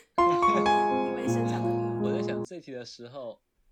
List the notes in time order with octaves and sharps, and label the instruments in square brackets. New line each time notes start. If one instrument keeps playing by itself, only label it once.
[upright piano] F4 [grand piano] C6
[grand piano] C#6
[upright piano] G#3
[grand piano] G#5
[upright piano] C4
A#2
F4
G#3